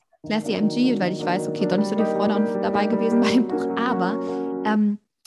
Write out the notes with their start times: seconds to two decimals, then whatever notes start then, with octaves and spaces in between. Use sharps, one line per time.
0.24 D#3
0.43 F#3 A#3 D4
0.62 D#3
0.82 F#3 A#3 D4
1.01 D#3
1.19 F#3 A#3 D4
1.39 D#3
1.58 F#3 A#3 D4
1.78 G3
1.96 A#3 D#4 G4
2.15 G3
2.35 A#3 D#4 G4
2.54 G3
2.73 A#3 D#4 G4
2.92 G3
3.12 A#3 D#4 G4
3.30 F#3
3.49 A#3 C#4 F#4
3.70 F#3
3.88 A#3 C#4 F#4
4.08 F#3
4.27 A#3 C#4 F#4
4.46 F#3